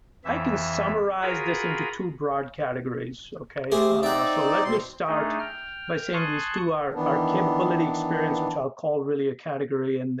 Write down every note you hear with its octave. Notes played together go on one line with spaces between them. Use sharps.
F2 E3 E5
F4 F#4 G#4 A#4 B5 D#6
A3 C4 G4 G#4
C4 D#4 D5 E5 F#5
B2 C4 C6
A3 D4 D#4 G#4
G5 F6
G#5 A5 C6 C#6 D#6 F#6
D#3 E3 B3 D4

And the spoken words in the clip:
I can summarize this into two broad categories. Okay, uh, so let me start by saying these two are, are capability experience, which I'll call really a category, and,